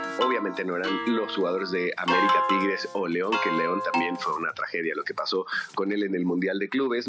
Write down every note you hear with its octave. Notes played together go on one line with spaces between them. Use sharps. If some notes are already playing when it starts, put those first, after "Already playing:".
Already playing: C#4 E4 A#4 E5
C6 E6
A#3 C#4 E4
F4 C5 F5 G#5 A#5 C#6
C6 E6
C6 E6
G#4 C5 F5 A#5 C#6
G5 A#5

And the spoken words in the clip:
obviamente no eran los jugadores de América Tigres o León, que León también fue una tragedia lo que pasó con él en el Mundial de Clubes.